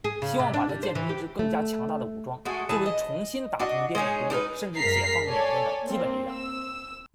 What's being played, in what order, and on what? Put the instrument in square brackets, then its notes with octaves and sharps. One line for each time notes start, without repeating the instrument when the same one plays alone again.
[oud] G#4
C#3
C3
D4
G3
C5
E3
G4
[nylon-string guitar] A3
[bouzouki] G#3 A3 F#4 G#4
E3 G#4 A5
D#5
D4 F#4 D#5
G#3 D#4 G#4 C#5
D4 D#4 A#4 B4
[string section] F#2 G#3 A#4 A#5 B6 C7
A4 C#5 D5 G#5
A#3 C4
E6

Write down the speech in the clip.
希望把它建成一支更加强大的武装，作为重新打通滇缅公路，甚至解放缅甸的基本力量。